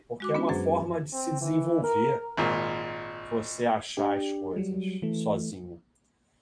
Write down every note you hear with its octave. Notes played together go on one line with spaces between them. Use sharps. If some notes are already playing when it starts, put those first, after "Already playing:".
G#3 F#4 D6
B3 C#4 D4 B4
F#2 F#3 G#4 C5
C4
E3
A#4
G#1 A#2
D4 G4
F#3 G3
E3 A3